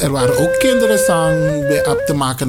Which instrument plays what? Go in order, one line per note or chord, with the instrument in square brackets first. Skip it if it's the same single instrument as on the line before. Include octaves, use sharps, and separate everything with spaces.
[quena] B4
C5
D5
C#5
C5
A#4
C#5